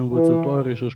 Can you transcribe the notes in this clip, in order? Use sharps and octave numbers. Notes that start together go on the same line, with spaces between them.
E3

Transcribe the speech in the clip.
învățătoare și aș